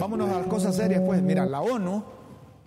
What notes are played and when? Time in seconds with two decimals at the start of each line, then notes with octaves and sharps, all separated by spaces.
0.15 F#4
0.46 F#3
0.78 F#3
1.09 F#3